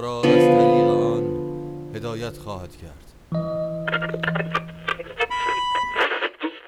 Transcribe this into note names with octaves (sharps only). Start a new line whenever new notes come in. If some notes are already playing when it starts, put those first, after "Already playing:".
D3 F3 B3
E3 D#5
B5